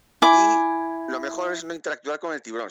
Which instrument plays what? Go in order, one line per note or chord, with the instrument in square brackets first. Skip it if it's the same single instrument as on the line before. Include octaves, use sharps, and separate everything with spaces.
[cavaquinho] E4 G#5 D6